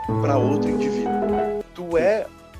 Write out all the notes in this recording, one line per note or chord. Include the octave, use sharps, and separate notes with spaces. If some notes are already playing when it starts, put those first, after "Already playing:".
Already playing: A5
A2
D4
G#3
B3
G#3
B3
G#3 F#5
G#3 E5
F#5
G#3 E5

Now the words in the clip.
para outro indivíduo. Tu é